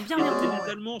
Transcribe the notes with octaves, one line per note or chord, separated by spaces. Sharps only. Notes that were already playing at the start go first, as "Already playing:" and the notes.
G#3 C#4 F#4 D5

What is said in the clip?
bien bien Doom. Les Allemands,